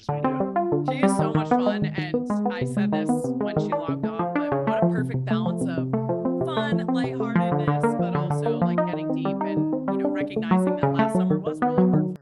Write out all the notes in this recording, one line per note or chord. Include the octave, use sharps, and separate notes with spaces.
D3
C4
G3
F4
D3
C4
G3
D#3
D#3
B3
G#3
D#3
D#3
B3
G#3
B3
C3
G#3
D#3
B3
C3
G#3
D#3
D4
C#3
A3
F3
D4
C#3
A3
F3
C3
C3
A3
F3
C3
C3
A3
F3
C4
C3
A3
F3
C4
C3
A3
F3
D3
D3
A#3
F3
D3
D3
A#3
F3
D#4
D#3
C4
G3
D#4
D#3
C4
G3
D4
C#3
A3
F#3
D4
C#3
A3
F#3
D#3
D#3
B3
F#3
D#3